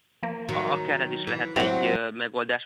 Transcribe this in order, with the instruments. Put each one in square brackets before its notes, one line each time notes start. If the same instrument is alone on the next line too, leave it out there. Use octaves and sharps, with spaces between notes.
[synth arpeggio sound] F3 A#3
[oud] D#3 F#3
E3
[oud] F#3 C4 [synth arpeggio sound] E4 G4 F#5